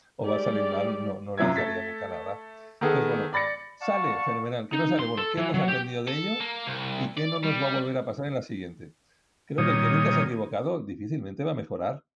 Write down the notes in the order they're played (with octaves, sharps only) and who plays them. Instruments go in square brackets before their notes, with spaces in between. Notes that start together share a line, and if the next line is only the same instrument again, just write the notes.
[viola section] G3 G#3 G4 D5
[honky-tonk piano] F#2 C3 F3 E5 G#6
A3 A4 A6 B6
D#3 B3 G#4 A4
D5 B5 A6 A#6 C#7
[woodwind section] D5 F5 F#5 A5 C#6
[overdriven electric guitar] D#4
C6
A4
E3
F#3
G4
[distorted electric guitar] A4
A#3
C2
D5
G3
[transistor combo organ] A#2 D#3 G3 C#5 D#6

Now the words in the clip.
o va a salir mal, no, no lanzaría nunca nada. Entonces, bueno, Sale, fenomenal. ¿Qué no sale? Bueno, ¿qué hemos aprendido de ello y qué no nos va a volver a pasar en la siguiente? Creo que el que nunca se ha equivocado difícilmente va a mejorar.